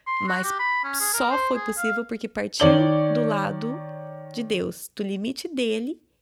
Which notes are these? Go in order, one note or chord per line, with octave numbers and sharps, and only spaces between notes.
C6
F#4
G4
B5
C#4
G#4
A#4
C5
G#4
F5
D#3 C#5 D5 F#7 G7